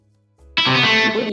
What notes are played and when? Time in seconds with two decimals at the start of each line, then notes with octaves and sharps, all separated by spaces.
0.58 E4
0.67 C3
0.75 B3
0.83 A3